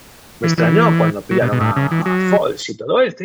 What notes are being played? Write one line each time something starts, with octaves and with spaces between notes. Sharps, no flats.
E3
E3
F#3
B2
B2
A2
C#3
E3
F#3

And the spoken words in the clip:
me extrañó cuando pillaron a Foles y todo esto.